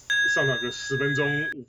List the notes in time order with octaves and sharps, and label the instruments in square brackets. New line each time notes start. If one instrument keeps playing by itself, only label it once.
[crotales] G#6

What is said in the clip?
上场个十分钟、